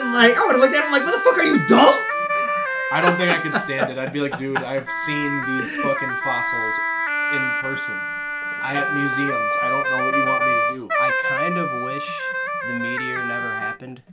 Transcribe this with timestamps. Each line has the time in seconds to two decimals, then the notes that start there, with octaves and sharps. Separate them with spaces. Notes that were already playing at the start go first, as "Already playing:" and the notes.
Already playing: G4
0.44 D5
0.63 A4
0.81 E4
0.99 G4
1.54 A4
2.10 D5
2.29 D5
2.47 D5
2.66 C5
3.21 G4
4.87 E4
5.42 G4
5.78 D5
5.97 E4
6.09 G4
6.22 E4
7.07 D4
7.63 D4
8.74 G4
9.29 D5
9.84 C5
9.99 D5
10.12 D5
10.26 D5
10.40 D5
10.91 E5
10.95 D5
11.10 C5
11.23 C5
11.37 D5
11.50 D5
12.06 D5
12.19 C5
12.33 C5
12.48 D5
12.61 C5
12.79 C5
12.98 A4
13.17 G4
13.60 G4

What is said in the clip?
been like, I would have looked at him like, what the fuck are you dumb? I don't think I could stand it. I'd be like, dude, I've seen these fucking fossils in person I, at museums. I don't know what you want me to do. I kind of wish the meteor never happened